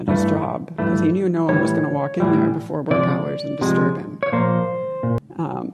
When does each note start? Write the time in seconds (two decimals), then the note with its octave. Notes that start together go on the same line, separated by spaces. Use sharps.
0.08 G2 E3 A3
0.78 G2 E3 A3
1.49 A2 E3 G3 C#5
2.20 A2 E3 G3
2.91 C3 F3 G#3 D5
3.61 C3 F3 G#3
4.23 C#5
4.32 A#2 F3 A#3 C5
5.03 A#2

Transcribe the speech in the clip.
at his job because he knew no one was going to walk in there before work hours and disturb him. Um,